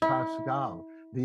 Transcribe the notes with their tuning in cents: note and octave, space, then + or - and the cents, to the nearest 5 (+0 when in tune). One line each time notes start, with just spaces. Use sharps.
E4 -30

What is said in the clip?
Pascal. The